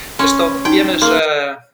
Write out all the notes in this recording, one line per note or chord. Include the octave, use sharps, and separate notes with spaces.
C#4 G#5 C6
D4 D#4 F#4 G5
A#3 G#4 C6